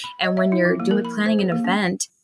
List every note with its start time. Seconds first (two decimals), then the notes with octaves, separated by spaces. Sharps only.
0.04 B5
0.24 D#5
0.37 E5
0.52 E4
0.65 F3
0.80 A#3
0.91 A#4
1.05 B5
1.26 C5
1.39 G#4
1.52 A#3
1.64 C#4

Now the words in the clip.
and when you're doing planning an event,